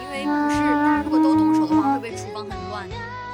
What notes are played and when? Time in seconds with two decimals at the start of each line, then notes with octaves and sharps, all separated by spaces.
0.23 D4
1.05 D4
1.10 D#4
1.68 D#4
1.83 C#4